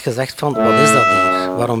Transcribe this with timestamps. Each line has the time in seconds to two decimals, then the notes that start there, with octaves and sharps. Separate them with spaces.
0.55 A2 E5
1.05 F#2